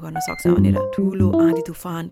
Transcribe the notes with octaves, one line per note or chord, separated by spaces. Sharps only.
F#5
C7
F3
G2
C5
G3
G2
E4
A#4